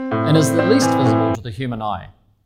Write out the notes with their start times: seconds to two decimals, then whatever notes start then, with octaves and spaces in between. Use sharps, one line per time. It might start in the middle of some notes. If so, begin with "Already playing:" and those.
Already playing: C4
0.11 A2
0.35 C4
0.59 C4
0.82 E3
1.05 A2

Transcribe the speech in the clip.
and is the least visible to the human eye.